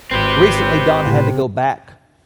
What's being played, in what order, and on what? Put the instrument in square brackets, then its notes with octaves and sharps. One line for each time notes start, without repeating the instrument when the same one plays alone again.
[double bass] G#1 [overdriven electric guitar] C4 G4 [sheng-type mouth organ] B4 C5
[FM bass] A2 [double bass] C3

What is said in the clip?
Recently, Don had to go back